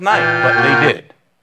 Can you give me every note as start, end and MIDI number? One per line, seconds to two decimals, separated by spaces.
0.11 0.87 46
0.11 0.47 52
0.11 0.87 65
0.11 0.88 79
0.11 0.87 89
0.56 0.89 58
0.56 0.89 66
0.56 0.89 70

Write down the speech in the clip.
night, but they did.